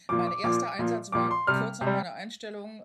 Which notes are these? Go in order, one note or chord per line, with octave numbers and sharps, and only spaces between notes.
A#2 F3 D6
D6
A#2 F3 D6
A#2 F3
A#2 F3 D6
C6
C3 G3 F6
C3
G3